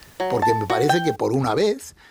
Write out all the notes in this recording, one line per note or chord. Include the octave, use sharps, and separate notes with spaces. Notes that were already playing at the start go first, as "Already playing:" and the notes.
F#3
A5
F#4
G5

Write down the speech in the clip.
porque me parece que por una vez